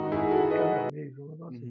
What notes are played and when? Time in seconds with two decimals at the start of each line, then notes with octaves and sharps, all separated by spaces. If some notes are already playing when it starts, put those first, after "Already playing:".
Already playing: G#2 D#3 D#4 F#4
0.12 E4 G#4
0.31 F#4 A4
0.50 B4 D#5